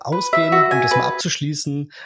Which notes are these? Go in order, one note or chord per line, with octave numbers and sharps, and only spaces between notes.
B4
E5
F#4
G#5
B4